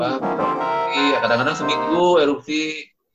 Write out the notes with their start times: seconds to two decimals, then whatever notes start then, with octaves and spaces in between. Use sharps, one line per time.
0.21 D#3 F3 A#3 B3 C#4 E4
0.38 D3 F3 C4 G4 A4 C5
0.60 A#4 E5 A#5
0.97 B4 C5 F#5 A5 A#5
1.27 E6
1.60 C3 A#3 D#4 C5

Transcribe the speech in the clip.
apa beberapa kadang-kadang seminggu erupsi